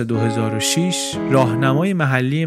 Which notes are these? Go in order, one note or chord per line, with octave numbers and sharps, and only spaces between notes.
C#4 G#4
E3 G#3 E4